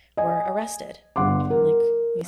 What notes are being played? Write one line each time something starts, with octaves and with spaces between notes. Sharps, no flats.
D#5 G#5
G1 F#5 C6 D6
A#4